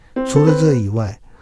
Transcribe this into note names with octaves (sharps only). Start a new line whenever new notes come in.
C4
A4
C4 B4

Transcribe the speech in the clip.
除了这以外，